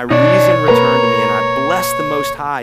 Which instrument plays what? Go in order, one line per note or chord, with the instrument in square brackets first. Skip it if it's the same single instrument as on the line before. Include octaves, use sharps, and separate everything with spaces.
[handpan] B2 [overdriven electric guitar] D#4 D5 [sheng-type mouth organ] C#5
[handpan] A#3 A#4 B4 [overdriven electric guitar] A#5